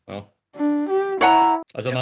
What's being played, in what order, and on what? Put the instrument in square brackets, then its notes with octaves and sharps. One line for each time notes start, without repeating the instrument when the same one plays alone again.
[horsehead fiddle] D4
G4
[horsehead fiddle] E4 [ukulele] C#5 F#5 A#5